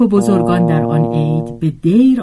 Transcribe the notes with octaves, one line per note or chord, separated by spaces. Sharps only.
A#2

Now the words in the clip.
و بزرگان در آن عید به دیر